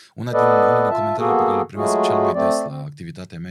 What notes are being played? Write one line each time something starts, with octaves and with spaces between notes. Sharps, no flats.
B3 A4 B4 D5 D#5
F4 E5 A5
A#3 B3 F#4 G#4 A4
F#3 G#3 A3 F4 F#4 G#4
A3 C4 D5
C4